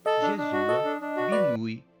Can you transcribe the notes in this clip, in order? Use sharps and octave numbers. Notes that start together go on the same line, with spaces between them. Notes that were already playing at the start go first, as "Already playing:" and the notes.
A4 D#5
D4
D4
F#4
A4 D#5
D4
D4
F#4
B4 D5